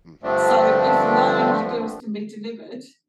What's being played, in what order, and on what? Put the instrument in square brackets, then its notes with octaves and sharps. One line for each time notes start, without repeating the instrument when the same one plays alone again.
[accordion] G2 D3 F3 A3 C4 D4